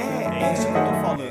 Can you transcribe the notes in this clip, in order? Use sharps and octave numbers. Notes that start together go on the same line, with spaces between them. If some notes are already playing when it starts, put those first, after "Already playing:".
Already playing: A3 C#4 E5
D#3
F#2
C#4 E5 G#5
A3
D#3 D#5 F#5
F#2